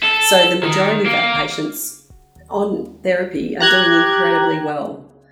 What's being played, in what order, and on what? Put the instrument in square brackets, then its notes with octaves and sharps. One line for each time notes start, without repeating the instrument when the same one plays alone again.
[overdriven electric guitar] A4
D#3
A#3
[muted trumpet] G4 [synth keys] A#5 F#6 G#6